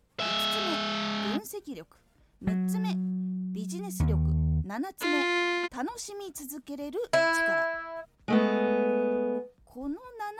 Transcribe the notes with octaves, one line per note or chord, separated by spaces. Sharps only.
G#3 E5
F#3
D#2
F4
E4
G#3 A3 B3